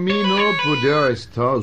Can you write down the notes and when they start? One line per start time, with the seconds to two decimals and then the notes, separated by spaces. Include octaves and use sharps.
0.10 C#5
0.24 B4
0.38 C#5
0.59 B4